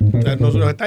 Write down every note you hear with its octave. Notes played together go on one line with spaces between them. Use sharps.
G#2
A#2
C3
A#2
G#2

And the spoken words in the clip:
sea, nos, nos está